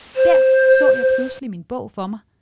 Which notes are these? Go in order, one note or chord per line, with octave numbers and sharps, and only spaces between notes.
C5